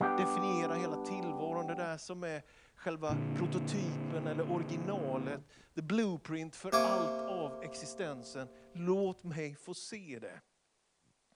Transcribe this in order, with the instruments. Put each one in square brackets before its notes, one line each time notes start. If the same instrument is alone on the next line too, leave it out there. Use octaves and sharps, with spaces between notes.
[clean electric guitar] G3 B3 D4 G4
[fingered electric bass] A#2 D3
[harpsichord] C3 A#3 G#5 C#6 D6